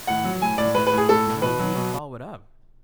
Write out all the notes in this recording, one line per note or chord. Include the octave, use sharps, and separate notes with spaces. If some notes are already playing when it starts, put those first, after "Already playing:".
A2 F#5
F#3
A2 G#5
A2 D5
A2 B4
B4
A2
G#4
A2 A4
A2
B2 B4
F#3
B2